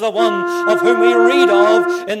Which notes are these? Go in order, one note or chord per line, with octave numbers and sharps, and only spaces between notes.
F4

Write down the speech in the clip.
the one of whom we read of in